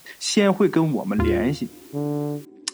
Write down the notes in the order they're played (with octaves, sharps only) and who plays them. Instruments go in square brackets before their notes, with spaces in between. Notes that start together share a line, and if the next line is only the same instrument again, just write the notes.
[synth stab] A1 D#2 F4
[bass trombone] D3